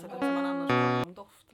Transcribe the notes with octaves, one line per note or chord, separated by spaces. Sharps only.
C#4
B2